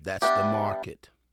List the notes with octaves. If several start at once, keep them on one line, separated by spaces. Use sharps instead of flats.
G3 B3 D4 G4 E5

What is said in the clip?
That's the market.